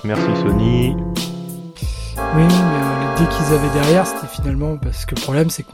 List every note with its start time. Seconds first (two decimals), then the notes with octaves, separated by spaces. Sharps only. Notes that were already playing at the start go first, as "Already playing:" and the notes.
0.15 C#3 E3 F3
2.17 A3 A#3 C#4 G4 G#5